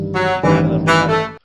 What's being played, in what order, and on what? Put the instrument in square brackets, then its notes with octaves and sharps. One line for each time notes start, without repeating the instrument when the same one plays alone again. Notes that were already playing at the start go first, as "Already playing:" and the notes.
Already playing: [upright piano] A1 G2 D#3
[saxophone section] F#3
[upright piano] A1 G2 D#3 [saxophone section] E3
[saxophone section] E3
A3